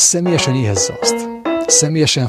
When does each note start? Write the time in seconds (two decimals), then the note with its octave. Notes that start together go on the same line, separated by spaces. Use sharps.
0.26 F#3
0.38 F#3
0.76 B4
1.02 A#3
1.45 E4
1.68 B4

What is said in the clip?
személyesen éhezze azt. Személyesen